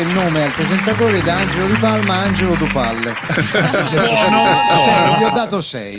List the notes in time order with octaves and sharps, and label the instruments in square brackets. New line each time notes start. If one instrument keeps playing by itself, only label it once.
[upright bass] D2
G3
G#2
C#2
A2
G1
[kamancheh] G#5 A#5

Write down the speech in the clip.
il nome al presentatore da Angelo Di Palma a Angelo Dupalle. Buono, buono. gli ho dato 6.